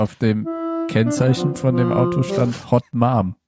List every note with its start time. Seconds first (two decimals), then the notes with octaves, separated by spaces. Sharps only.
0.45 E4
1.06 D4
1.16 C4
1.25 B3
1.36 F3
1.67 F3
2.28 G3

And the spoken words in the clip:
auf dem Kennzeichen von dem Auto stand Hot Mom.